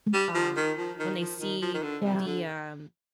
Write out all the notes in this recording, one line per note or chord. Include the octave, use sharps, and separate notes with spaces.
G3
F3
D#3
F3
D#3
F3
D#3
F3
D#3
D3
C3
D3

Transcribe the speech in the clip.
Mm, Um, when they see yeah, the um